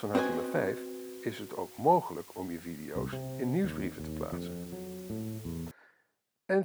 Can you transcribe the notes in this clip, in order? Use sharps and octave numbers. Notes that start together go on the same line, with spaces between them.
C4 F#4 B4 D#5 G#5
C2
C3
D#2
D#2
F2
F#3
A2
E2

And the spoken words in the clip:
van HTML5 is het ook mogelijk om je video's in nieuwsbrieven te plaatsen. En